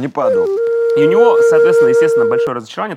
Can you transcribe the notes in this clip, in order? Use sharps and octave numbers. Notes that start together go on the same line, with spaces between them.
C5
A#4
G4
A#4